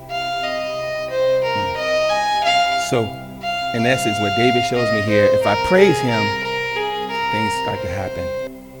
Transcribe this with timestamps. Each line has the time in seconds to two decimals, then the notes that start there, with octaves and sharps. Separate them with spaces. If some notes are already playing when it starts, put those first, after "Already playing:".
0.10 F5
0.44 D#5
1.10 C5
1.43 A#4
1.77 D#5
2.10 G#5
2.44 F5
3.43 F5
3.77 F5
4.76 D#5
5.09 C5
5.43 A#4
5.76 G#4
6.09 A#4
6.43 A#4
6.76 G#4
7.10 A#4
7.76 C5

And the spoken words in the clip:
Hmm. So, in essence, what David shows me here, if I praise him, things start to happen.